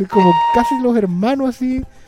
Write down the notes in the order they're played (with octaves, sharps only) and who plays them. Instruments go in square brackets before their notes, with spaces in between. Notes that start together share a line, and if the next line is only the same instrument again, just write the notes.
[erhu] A#5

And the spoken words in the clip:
Es como casi los hermanos así,